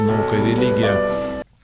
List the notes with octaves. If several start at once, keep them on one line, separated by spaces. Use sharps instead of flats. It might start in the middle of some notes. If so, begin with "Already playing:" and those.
Already playing: A4
B1
B2 G3
B1 B4
B2 G3 D5
C2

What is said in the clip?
«Наука и религия»